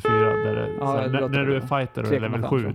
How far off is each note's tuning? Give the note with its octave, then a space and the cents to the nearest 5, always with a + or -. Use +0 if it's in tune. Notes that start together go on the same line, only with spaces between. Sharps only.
A4 -40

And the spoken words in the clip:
4. Där det, ja, här, när, när du är fighter och level 7,